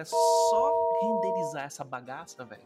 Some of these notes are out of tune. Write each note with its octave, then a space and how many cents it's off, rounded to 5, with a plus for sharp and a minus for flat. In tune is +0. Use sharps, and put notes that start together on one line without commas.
A#4 +5 E5 +0 A#5 +15